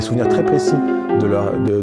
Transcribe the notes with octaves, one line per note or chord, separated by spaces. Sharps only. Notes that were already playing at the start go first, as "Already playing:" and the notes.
Already playing: A2
G#3 F#4
F#4
C4 F4
F4
F3 G4
C3